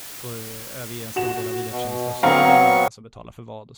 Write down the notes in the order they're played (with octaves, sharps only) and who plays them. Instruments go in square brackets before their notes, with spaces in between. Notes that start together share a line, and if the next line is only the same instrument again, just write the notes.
[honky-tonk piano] F#4 E7
[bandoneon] B2
[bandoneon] F#3 B3 C#6 [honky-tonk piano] C4 F5 A#5